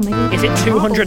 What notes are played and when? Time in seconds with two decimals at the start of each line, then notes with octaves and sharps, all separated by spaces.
0.12 A2 E4
0.30 A2 C4
0.37 D4
0.49 F3